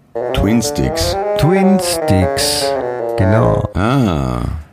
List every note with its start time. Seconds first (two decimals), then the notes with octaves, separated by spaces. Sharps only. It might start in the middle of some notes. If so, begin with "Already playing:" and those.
0.15 A#2
0.22 B2
0.30 C3
0.37 C#3
0.44 D3
0.64 D3
0.84 D#3
0.93 E3
1.03 F3
1.13 G3
1.23 G#3
1.43 G3
1.56 G3
1.63 F#3
1.82 F3
1.93 E3
2.01 D#3
2.21 C#3
2.41 D3
2.61 C#3
2.76 C3
2.81 B2
3.00 A#2
3.21 A2
3.40 G#2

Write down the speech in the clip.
Twin Sticks. Twin Sticks. Genau. Ah.